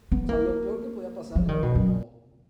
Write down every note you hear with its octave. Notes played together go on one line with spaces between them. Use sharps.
B3
A#3
F3
D#3
B2
F#2